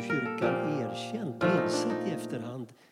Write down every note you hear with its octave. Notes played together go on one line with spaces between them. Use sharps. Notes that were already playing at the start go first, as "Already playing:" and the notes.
Already playing: A#2 G3 A#3 G5
A#4
A4
A#2 F3 A#3 G4
A#2 F3 A3 F4
D#4
D4
D#4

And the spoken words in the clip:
kyrkan erkänt och insett i efterhand.